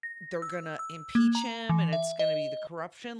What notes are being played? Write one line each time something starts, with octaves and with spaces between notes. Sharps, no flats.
A#6
E6
E6
A#3
A#5
E3
E5
D#5